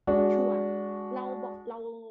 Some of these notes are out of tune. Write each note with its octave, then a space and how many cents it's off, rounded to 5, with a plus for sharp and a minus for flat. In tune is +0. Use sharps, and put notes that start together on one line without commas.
G#3 -15 D4 -20 F#4 +0